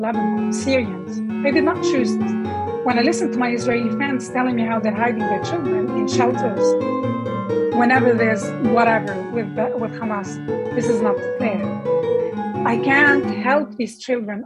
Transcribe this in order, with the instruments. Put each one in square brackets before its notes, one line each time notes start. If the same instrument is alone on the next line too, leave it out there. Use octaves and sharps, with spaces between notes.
[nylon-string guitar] A3 G#4
F#3
F#2
D#3
A3
F#3
F#2 F#4
D#3 F4
A3 F#4
F#3 G4
F#2 G#4
D#3 A#4
A3 A#4
F#3
E2
B2
A3
F#3
E2
B2
A3
F#3 A4
E2 G#4
B2 G4
D#4 F#4
C4 F4
A#2 F#4
G3 G#4
D#4 B4
C4 C5
A#2 C5
G3 C5
D#4 A#4
C4 G#4
A#2 A#4
G3 D5
D3 C#5
B3 G4
D3 G#4
F#3
D3
B3
D3
F#3
D3
B3 A4
A4
D3
A#4
F#3
B4
B3 C#5
G#3 D#5
D5
C#3 C#5
E3 B4
A#4
B3
A4
G#3 G#4
C#3 F#4
F#4
E3
F4
B3
F#4
G#3 G4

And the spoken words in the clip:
Lebanon, Syrians, they did not choose this. When I listen to my Israeli friends telling me how they're hiding their children in shelters, whenever there's whatever with, with Hamas, this is not fair. I can't help these children.